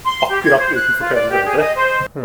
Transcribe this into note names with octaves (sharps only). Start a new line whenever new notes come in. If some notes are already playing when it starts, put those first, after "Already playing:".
C6
G4
G#6
C5
F#6
F4
D5
G4
G#4
D#5
C5